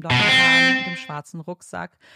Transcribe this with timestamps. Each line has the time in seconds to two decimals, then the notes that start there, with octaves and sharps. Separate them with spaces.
0.11 B2
0.19 G#3
0.28 C4